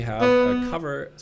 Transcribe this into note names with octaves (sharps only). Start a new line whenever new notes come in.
B3